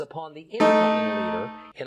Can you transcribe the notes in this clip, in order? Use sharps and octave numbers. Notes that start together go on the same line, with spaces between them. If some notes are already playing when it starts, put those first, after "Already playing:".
A3 D#4